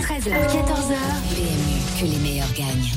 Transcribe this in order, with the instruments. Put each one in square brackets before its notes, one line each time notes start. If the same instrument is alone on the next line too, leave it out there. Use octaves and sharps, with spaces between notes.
[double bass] C#4 [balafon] D#4 D5
[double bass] E3 F#3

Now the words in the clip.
13h, 14h. PMU, que les meilleurs gagnent.